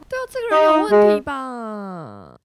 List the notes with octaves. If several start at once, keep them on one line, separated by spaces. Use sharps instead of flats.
D#4
G#3